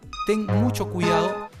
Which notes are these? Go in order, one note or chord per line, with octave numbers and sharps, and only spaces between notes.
D#6
G#2
G#3 A5 D#6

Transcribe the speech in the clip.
ten mucho cuidado